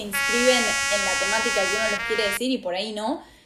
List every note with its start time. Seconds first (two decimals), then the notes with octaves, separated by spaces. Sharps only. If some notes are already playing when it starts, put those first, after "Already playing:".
0.15 C#4
1.99 A#3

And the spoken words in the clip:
inscriben en la temática que uno los quiere decir y por ahí no,